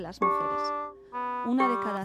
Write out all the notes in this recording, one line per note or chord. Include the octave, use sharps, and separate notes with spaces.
D4 G4
B3
G3 G4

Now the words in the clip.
las mujeres. Una de cada